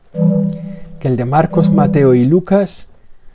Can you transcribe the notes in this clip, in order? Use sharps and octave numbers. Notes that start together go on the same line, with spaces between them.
E3 G3
E3 G3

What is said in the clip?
Que el de Marcos, Mateo y Lucas